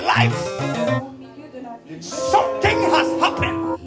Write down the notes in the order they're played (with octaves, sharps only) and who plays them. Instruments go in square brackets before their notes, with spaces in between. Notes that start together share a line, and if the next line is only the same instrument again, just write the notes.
[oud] A#2
D3 F3
G3
C#3 C#4 F4
E3 A#3 D#4
B2 C4 D5
[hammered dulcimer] C5 E5
C#3
E3 F3 C#4 D#4
C#3 F#3 F#5
E3 D4 E4 F4
B3 C4 G#4 A#4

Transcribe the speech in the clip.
life, Au milieu de la ville, something has happened il